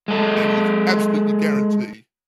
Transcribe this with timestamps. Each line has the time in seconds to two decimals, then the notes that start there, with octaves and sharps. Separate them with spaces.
0.08 G#3 A4